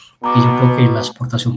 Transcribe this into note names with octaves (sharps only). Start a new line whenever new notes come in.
B2 B3 A#5 D6